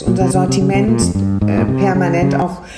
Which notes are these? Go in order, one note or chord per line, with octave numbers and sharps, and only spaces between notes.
A#2
C3
C#3
C3
C#3
C3
A#2
F2
G2
G#2
A#2
C3
C#3
C#3